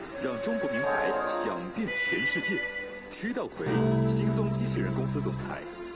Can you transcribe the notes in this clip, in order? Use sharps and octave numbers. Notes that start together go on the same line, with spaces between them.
C#5
D3 G#3 C4
D#3 F4
B4
C2 A3 E4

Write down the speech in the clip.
让中国名牌响遍全世界。徐道奎，新松机器人公司总裁。